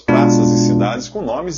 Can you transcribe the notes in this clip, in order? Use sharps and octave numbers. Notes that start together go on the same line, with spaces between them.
B2 G#3 D4 F4